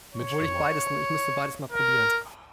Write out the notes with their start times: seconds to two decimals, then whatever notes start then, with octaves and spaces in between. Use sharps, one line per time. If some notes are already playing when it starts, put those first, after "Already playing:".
0.13 C#5
1.72 A#4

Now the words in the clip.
mit Obwohl ich beides, ich müsste beides mal probieren.